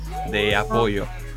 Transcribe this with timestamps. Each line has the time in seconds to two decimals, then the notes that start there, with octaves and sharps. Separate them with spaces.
0.12 F#5
0.27 A4
0.70 A3 G4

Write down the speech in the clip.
de apoyo.